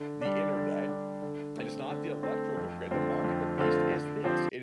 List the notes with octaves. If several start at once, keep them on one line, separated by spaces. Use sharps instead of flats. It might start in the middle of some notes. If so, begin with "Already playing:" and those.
Already playing: D3
G3 D4
D3
G3 D4
D3
A3 C4
D3
A3 C4
F2
D3 A3 C4 F4
F2
D3 A3 C4 F4
D3
F3 C4 G4 C5